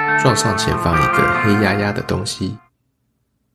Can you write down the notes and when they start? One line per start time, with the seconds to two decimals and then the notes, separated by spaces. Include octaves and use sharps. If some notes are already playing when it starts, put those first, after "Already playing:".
Already playing: D3 A4
0.08 A3
0.29 A3
0.51 A2
0.72 F3
0.92 F3 G4
1.13 A3 F4
1.35 B2 F4